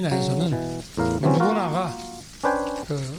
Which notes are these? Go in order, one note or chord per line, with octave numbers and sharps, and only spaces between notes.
C#3 F#3
B2 E3
E2 A2 A#4 F5
C3 E3 F#3 C4 C#4
A#3 F4 F#4 A#4
C#4 D4 B4 C5 G5 G#5